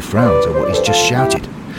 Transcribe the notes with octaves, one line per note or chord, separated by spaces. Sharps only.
C5
G2 B4 D5
C5
D5
E3 G3 A4 C5
F4 A4
E4 G4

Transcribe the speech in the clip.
frowns at what he's just shouted.